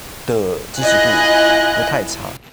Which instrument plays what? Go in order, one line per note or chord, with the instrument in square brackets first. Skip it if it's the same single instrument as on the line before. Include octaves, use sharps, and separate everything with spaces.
[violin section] E4 F4 D#5 G#5 F#6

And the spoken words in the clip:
的支持度不太差。